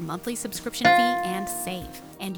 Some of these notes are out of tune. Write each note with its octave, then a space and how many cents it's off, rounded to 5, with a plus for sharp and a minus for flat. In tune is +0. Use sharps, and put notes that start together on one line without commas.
F4 +10